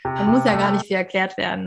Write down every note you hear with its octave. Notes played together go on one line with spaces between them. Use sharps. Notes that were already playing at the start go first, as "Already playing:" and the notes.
C3
C3
A3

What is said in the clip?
da muss ja gar nicht viel erklärt werden.